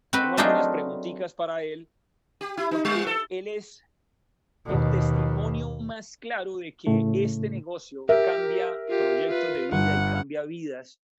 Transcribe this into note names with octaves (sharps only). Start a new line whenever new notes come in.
C4 F#4 B4
F#3 A3 D4 D#4 F4 G#4
G4
E4
D#4
G3
A4
D#2 B2
A2 C#3 A3
G4 A#4 E5
F4 G4
F4 B4
G1 F#5